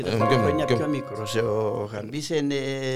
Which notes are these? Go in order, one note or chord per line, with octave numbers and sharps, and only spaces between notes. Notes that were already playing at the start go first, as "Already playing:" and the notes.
C5 C#5 F5